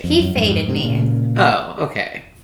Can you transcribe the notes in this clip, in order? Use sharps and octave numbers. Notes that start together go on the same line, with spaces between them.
F2
F#2
F2 G#2
G#2 C3
D#3
A#2 C#3